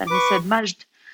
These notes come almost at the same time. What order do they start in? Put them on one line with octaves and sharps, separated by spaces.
D6 B4 C#6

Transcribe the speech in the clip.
And he said, Majd,